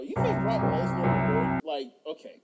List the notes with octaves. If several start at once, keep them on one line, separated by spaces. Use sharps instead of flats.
C2 C3 F#3 C4
C2 C3 F#3 C4
C2 C3 F#3 C4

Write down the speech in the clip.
You think Brock Lesnar wear like okay?